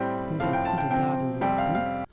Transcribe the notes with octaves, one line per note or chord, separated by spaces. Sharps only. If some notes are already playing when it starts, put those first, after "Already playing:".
Already playing: A2 G3 C4 G4
A2 F3 C4 F5
G5
A5
G5
C3 F3 C4 G5
F2 C3 G3 C4 G5
F5
F5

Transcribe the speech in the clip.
hoeveel goede daden we ook doen,